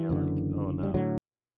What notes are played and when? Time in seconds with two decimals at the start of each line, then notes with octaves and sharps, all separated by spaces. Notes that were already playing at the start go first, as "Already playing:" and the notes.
Already playing: E3
0.09 F#1 F#2 D3
0.83 G3
0.94 A2 D3 F#3